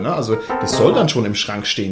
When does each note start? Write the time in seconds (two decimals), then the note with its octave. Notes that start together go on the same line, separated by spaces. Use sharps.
0.32 A#4
0.50 B3 C4 A4 A#4
0.72 C3 C4 G#4 D#5 A#5
0.90 B2 E3